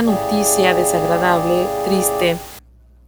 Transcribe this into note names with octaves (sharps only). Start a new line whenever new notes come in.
A2 C#3 G4 G#4 D5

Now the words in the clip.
noticia desagradable, triste,